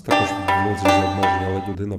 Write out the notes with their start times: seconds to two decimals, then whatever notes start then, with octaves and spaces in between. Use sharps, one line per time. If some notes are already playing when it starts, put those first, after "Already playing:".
0.11 D4 G4
0.48 G3
0.85 D4 G4
1.23 G3